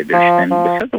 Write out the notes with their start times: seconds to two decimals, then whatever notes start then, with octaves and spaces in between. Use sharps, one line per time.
0.13 F3
0.51 F3